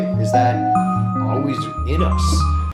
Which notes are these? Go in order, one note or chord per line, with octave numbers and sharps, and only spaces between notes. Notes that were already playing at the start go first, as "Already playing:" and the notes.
Already playing: F#3 D#5
A2
C4 F#5
D#4
F#3 D#6
A2
C4
D#4
D3 D#6
D#2
F#3 D6
C6
D#2 D6
D3 D#6